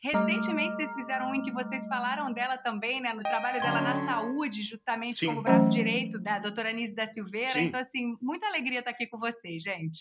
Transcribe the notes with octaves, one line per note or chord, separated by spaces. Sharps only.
G3 A3 D#5 A#5 D6 F6
D#5 G5
D3 F#3 C#4 A5 C6 G#6
E3 F#3 A3 C#4 C5